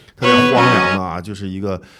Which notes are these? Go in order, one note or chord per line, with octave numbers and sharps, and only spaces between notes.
B3 B4 C#5
F#3 C#4 D#5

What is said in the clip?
特别荒凉的啊，就是一个。